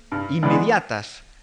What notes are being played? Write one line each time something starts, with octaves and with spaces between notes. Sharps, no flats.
G2
E3 G#3 B3 D4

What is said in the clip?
inmediatas